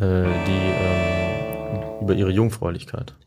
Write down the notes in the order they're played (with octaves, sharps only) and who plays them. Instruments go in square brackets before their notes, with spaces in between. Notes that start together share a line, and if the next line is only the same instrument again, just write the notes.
[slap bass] D2 D#3 [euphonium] A2 [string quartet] D5 E5